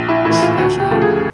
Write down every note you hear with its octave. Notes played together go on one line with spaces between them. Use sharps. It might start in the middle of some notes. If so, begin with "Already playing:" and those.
Already playing: A#1
E4
A2 E3 E4
F4
D2 F#4
G4
C#3 F3 A3
G#4